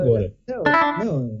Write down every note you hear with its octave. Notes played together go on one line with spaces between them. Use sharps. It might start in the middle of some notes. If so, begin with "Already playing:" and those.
D4
E4
D4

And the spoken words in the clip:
agora. Não, não,